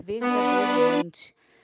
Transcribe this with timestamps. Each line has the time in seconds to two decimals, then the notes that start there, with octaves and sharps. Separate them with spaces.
0.22 B3 D4 B4